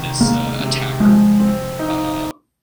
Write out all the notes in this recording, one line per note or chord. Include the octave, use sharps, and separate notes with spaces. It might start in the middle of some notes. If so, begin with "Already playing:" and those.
Already playing: C3 D#3
G#3 A#3
C3
F3 G#3
C4
D#4